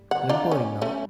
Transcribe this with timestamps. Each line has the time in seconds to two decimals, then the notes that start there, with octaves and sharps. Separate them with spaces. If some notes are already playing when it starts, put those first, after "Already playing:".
0.11 F#5
0.29 D4 D#4 F4
0.51 C#4
0.82 A3 C#4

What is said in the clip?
எம்பவரிங்னா